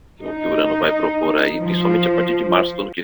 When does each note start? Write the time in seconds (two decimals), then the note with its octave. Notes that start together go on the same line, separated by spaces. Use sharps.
0.23 D#4
1.59 F3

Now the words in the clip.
que que o Urano vai propor aí, principalmente a partir de março do ano que